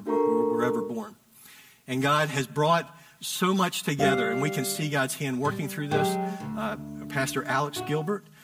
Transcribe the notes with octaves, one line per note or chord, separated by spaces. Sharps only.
D4 F#4 A4 A#4 A#5 C#6
G3 G4 D5 F5
G3
F#3 G#3 G4
D2
F#4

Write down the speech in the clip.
we were ever born. And God has brought so much together, and we can see God's hand working through this. Uh, pastor Alex Gilbert,